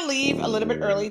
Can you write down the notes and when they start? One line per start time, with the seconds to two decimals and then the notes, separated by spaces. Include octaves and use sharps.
0.22 D#1
0.60 D#2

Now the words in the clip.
to leave a little bit early